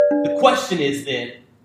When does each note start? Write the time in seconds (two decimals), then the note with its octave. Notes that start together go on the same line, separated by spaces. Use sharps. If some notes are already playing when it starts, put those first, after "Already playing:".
Already playing: B4 D5
0.11 D4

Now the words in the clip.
The question is then,